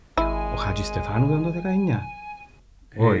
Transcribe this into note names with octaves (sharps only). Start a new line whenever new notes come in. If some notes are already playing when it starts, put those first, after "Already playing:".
G#1 G#3 E4 G#5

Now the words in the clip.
ο Χατζη Στεφάνου ήταν το 19. Όχι.